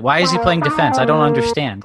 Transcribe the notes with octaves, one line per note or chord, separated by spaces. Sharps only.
C4
A#3
D4
D#4
D4
C4
A#3